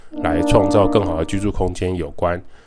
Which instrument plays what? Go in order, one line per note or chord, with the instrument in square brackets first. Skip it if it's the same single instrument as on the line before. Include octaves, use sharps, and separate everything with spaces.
[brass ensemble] A#3 D4 D#4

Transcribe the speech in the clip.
来创造更好的居住空间有关。